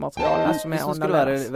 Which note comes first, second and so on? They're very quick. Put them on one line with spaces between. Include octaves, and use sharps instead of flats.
G5 A5 C5 D#5